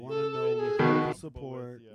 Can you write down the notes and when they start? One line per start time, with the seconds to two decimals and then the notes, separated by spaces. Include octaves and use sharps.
0.09 A4
0.32 A4
0.56 A4
0.59 G#4
0.79 B2 D#3 F#4